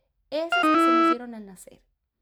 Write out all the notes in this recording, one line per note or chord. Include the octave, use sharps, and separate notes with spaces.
F5
D#4
E4